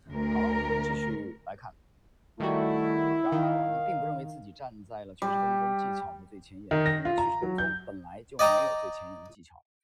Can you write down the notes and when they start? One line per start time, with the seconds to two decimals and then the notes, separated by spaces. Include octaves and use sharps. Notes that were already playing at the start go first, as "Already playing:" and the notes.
0.10 D2 A#4
2.40 D#3 G3 A3 E4 F#4
3.32 D#3 F5
5.22 G3
6.71 D#3
6.86 A#6
7.05 F4
7.18 A#5
7.42 F#3
7.58 G6
8.39 D5 D#5 G5 A#5